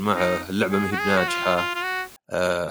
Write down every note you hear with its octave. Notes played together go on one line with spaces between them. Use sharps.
D#4
G#4
F#4
G#4
F#4
F4
F4
F4
F#4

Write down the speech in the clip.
معه اللعبة ما هي بناجحة آه،